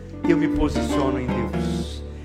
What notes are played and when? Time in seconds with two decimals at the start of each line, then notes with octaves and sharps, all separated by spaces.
0.25 D4
0.75 A#3 D#4 F4 D5 F5
0.89 C#4 D4 F#4 G4 D5 C6
1.28 D3 G3 G#3 F4 G#4 C5
1.53 E3 F#3 A#3 F4